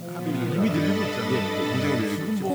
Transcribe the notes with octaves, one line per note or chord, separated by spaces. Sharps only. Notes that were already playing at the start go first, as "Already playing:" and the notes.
A#2 F3 B3
G2 D4 A4 D#5 B5 A6